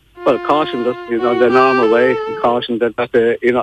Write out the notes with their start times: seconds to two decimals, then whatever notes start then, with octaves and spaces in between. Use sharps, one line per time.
0.19 F4
1.17 F#4
1.51 G4
1.83 A4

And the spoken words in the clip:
well, cautioned us, you know, in the normal way, cautioned that, that uh, you know,